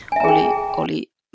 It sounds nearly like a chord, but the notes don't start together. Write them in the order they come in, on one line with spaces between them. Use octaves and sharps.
G#5 E5 A#5 G#4 G5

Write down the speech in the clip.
oli, oli